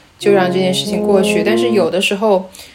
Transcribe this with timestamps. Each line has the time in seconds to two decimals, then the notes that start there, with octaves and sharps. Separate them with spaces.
0.23 C#3 G#3 F4
0.84 F2 F3 G#3
1.45 A#2 A#3 F4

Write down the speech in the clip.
就让这件事情过去。但是有的时候，